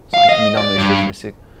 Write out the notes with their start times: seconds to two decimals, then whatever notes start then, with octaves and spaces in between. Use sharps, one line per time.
0.14 F5
0.29 D#5
0.57 D5
0.78 G2